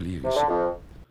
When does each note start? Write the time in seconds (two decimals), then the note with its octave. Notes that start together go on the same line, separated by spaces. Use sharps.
0.24 C3
0.36 D3
0.47 F2